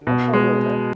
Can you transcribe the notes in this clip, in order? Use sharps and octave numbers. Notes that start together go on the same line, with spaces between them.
B2
G#3